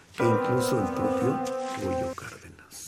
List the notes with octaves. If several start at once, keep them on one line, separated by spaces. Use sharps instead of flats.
B3 C4 A#4 B4 D5